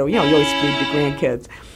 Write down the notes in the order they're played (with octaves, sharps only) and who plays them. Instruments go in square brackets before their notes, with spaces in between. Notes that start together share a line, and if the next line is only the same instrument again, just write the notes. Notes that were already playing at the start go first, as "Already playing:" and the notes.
[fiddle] C#4 E4